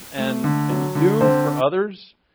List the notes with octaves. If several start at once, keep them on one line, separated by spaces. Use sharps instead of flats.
A3
D3
F#3
D3
D3 C4 C5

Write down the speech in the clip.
and, and do for others,